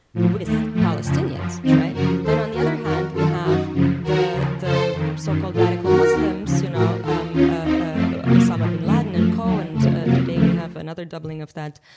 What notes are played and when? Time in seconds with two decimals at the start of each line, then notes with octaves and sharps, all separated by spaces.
0.14 A2 F3
0.43 D#2 D#3 A3
0.73 A2 F3 A3
1.03 F2 C#3 F3
1.34 F#2 F3
1.62 F2 D#3 C4 D#4
1.92 F#2 C#3 F3 F#4 A#4
2.23 D#2 D#3 A4 C5
2.53 D#2 D#3 F#4 A#4
2.83 F2 D#3 F#4 A#4
3.13 F#2 D#3 F4 A4
3.43 F#2 D#3 D#4 F#4
3.73 F#2 C#3 F3
4.03 D#2 D#3 F#4 A#4
4.33 D#2 C#3 F3
4.62 F2 C#3 F3 A4 C5
4.93 F2 D#3
5.22 F#2 D#3
5.53 A2 F3 F4 A4
5.82 F#2 D#3 F#4 A#4
6.13 D#2 D#3
6.43 D#2 C#3 F3
6.73 A2 F3 F#4 A#4
7.02 D#2 D#3 F4 A4
7.32 D#2 D#3 C#4 F4
7.62 D#2 D#3 C4 D#4
7.93 F#2 F3 A3 C4
8.22 F2 C3 F3 F#3 A#3
8.53 A2 F3
8.82 F#2 D#3 A3
9.12 F#2 F3 A3
9.42 D#2 D#3 F#3
9.72 F2 C#3 F3 A3
10.02 F2 C3 F3 F#3 A#3
10.32 D#2 C#3 F3 A3